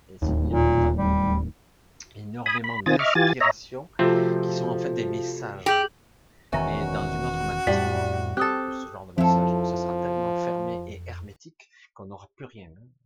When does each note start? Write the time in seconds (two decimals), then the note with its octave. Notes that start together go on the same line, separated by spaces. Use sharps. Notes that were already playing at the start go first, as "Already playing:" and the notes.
0.22 D1 G#1 D#2
0.52 A#2
0.98 G3
2.46 G#5 B5 D#6
2.64 B5
2.86 D#3 C4 F4 G#5 D#6 A6
2.99 D#5 E5 C#6 D6 F6
3.15 E3 F4 G4 G#5 A6
3.40 C#5 D#5 E5 A#5
3.99 C3 F3 A3 C4 F4 F#4 A4
5.66 G4 G#4 G6 F#7
6.53 E1 E2 D#3 C#4 F#4 E5 A#6
7.67 F2 A2 G3 G4 D5 B6
8.37 C4 G4 A4 D#6 F#6
9.18 F2 F3 E4 A4